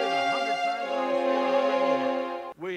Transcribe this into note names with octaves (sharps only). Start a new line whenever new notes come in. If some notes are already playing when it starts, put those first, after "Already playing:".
Already playing: C#4 G4 F5
C4 F4 G#4 C#5
C#5